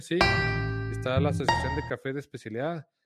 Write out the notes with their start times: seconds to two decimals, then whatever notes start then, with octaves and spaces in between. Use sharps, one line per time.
0.21 A#1 G2 G4
0.36 A1 D#3
1.16 G2 E3 D4
1.48 D#1 A#5